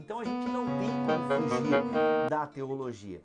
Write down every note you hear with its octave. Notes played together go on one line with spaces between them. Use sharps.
B3
B3
C#3 C#4
B3
D#3 B3
C#3
A#3
B2
B3
C#3
D#3 A#3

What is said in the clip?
Então a gente não tem como fugir da teologia.